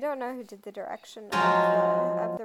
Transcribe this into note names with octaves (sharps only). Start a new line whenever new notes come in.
F3 F#3 G#3 F4 G#5 A#5